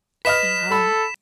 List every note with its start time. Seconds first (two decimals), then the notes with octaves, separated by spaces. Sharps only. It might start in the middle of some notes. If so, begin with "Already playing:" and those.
0.25 B4 D#5 F6 B6 E7
0.71 A4 B5